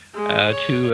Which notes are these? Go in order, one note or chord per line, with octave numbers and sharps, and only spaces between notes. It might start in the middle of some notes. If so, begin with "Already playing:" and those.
G#3
C#5